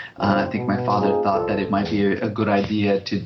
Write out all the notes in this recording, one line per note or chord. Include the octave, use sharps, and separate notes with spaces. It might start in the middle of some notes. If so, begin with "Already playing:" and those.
B1 D3 C4 E4 C5
B2
A3 C4 D#4 F4 G#4
C2 F2 F3 A4
E2